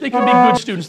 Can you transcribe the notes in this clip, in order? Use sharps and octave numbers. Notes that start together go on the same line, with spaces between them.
B3
C#5
B3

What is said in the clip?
They can be good students.